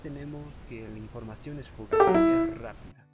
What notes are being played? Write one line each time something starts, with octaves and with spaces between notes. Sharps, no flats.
A4
G4
F#3
E4